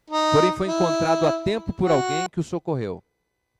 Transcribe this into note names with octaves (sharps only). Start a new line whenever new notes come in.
D#4
E4
F#4